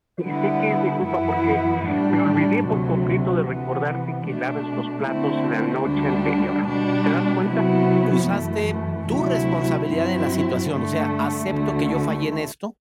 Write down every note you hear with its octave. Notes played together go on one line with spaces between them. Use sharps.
D3 G3 B3 E4
F#2 E3 B3 E4
A2 G3 D4
D2 C3 F#3
C3 E3 B3
B2 A3 D4
D3 A3 C4 E4
D2 D3 G3 D4
B2 G3 D4
C3 F#3 B3 E4
F#2 E3 A3
D2 C3 F#3 A3 E4
G2 F#3 C4 E4
G2 D3 A3
D2 D3 A3